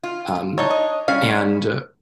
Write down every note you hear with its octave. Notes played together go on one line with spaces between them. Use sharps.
F4
D4 D#4 C#5
D#5
G3 C#4 F5